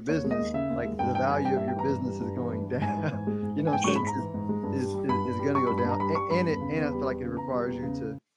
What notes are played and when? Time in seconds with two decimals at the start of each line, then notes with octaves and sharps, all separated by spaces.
0.09 D#2 C#5
0.24 G#3
0.31 D#5
0.39 D#2
0.54 C#3 E5
0.70 D#2
0.85 G#3
0.99 G2 G5
1.15 E3 G5
1.30 G2 G#5
1.45 G3 G5
1.56 E5
1.60 G2
1.68 G5
1.76 E3 A#5
1.90 G2
2.05 G3
2.21 G2
2.37 E3
2.52 G2
2.66 G3
2.81 G#2 G#5
2.97 E3
3.12 G#2
3.27 G#3
3.42 G#2
3.58 E3
3.67 G#5
3.73 G#2 G5
3.84 C#6
3.88 G#3
3.96 B5
4.02 G#2 A#5
4.18 E3
4.34 G#2
4.49 G#3
4.63 G2
4.79 G3
4.94 G3
5.09 G2 B5
5.25 G2
5.39 G3
5.55 G3 C#6
5.67 B5
5.70 G2
5.78 B5
5.85 G2 A#5
6.00 G3 B5
6.15 G3 C#6
6.30 G2 B5
6.46 E2
6.61 C#3
6.77 E2
6.92 G3
7.06 E2
7.22 C#3
7.37 E2 A#5
7.52 G3
7.67 E2
7.82 C#3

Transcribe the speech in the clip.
business, like the value of your business is going down. you know what I'm saying? Is is is, is going to go down, and, and it and I feel like it requires you to